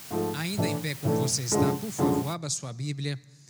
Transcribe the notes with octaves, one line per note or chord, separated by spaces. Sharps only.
G#2 F3 A3
A2 E3 A3 D4
A2 E3 A3 D4
F#2 D3 F3 G#3
F#2 D3 F3 G#3